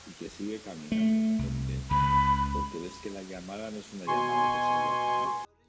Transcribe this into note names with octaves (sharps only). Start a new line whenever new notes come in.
A3
C2
C#2 B5
B2 G#5 C6 C#6